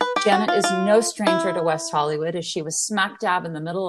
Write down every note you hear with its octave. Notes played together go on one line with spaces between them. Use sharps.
B4
G4
F#4
F4
F4
E4